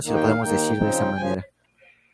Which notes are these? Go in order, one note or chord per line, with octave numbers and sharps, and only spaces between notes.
D#2 D#3 A#3 D#4
G5
F5
D#2 D#3 A#3 D#4 G5
C#3 F3 C4 D#4
C#3 F3 G#5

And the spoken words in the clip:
Si lo podemos decir de esa manera.